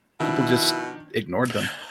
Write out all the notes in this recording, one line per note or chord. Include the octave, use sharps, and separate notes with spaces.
B2 D#3 F3 D4 E4